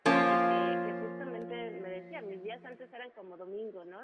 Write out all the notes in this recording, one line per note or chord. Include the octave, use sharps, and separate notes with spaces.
F3 A#3 C#4 F4